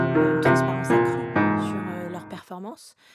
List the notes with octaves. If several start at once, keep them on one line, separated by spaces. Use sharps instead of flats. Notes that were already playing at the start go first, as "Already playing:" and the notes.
Already playing: C3
D#3
C3
A#2
G#2